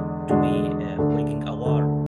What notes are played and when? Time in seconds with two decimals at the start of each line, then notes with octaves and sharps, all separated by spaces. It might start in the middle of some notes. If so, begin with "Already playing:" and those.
Already playing: E2 D3 G#3 D4
0.29 E2 D3 G#3 D4 F#4
0.98 D2 D3 A3 D4
1.65 D2 D3 A3 D4